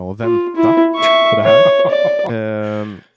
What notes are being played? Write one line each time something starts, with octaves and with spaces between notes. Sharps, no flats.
F4
E4
E5 C#6
C#5
D5